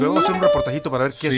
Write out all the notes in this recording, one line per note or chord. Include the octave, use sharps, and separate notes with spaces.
E5
G#4
F#4
D5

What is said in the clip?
Vamos a hacer un reportajito para ver qué Sí.